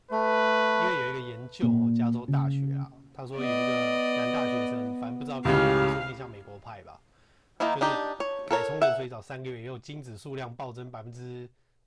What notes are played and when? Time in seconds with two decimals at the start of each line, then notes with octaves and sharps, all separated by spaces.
0.11 A3 B4
1.62 A#2
2.28 C#3
3.37 B3 D5 D#5
5.45 C#2 A2 C#3 G4 F5
7.60 D#3 A#3 D#4 E4
7.81 D4 D#4 G4
8.20 C#5
8.51 A4 A#4 C#5
8.82 E5 F#5